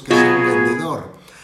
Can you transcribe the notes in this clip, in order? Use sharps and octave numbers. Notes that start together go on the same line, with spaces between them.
B2 F#3 B3 F4 G#4